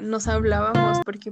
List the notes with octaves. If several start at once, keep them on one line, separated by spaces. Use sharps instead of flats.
E1 D#2 G#2
C#3 F4